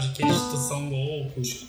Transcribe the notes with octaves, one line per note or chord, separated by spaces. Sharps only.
D4
F3
B3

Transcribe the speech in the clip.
de que eles são loucos.